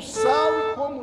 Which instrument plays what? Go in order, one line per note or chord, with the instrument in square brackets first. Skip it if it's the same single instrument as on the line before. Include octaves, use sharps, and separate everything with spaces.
[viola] A4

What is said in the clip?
sal e como